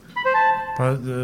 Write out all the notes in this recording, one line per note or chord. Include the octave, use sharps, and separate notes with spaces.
B5
C5
A5